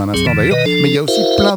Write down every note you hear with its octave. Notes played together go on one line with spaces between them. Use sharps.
C2 G2 F#3 C4 G#4
F2 D3 E3
B2 D#3 B4 D#5
F3 D4 A4
E4 F#4 A#4 C5 E5 F5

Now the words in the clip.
un instant d'ailleurs. Mais il y a aussi plein